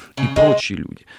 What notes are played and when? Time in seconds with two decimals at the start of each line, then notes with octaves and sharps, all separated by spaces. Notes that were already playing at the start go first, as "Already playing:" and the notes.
0.17 C#3
0.36 G#3 C4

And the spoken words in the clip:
и прочие люди.